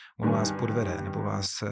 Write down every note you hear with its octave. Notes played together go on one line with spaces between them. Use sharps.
G2 D#3 D4 B4 G#5